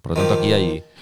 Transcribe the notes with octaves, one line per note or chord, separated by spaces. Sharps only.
D#3 F3 G4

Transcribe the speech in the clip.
Por lo tanto, aquí hay,